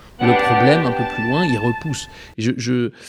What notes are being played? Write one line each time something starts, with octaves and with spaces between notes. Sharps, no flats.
B3 D4 G4 F#5
G5
A5